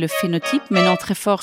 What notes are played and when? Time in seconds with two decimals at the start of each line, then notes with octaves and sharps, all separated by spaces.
0.10 C#5 D#5
0.42 G3 A#3 C#4 C#5 D#5
0.73 D5 E5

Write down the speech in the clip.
le phénotype. Maintenant, très fort